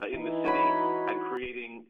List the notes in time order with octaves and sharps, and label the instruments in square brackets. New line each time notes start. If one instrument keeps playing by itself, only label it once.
[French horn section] E3 D#4 E4
[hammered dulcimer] F#4 C#5 B5